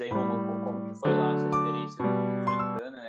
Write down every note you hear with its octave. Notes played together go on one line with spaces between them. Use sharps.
A2 G3 B5
D3 F#3 A3
D6
B2 G3
C6
E6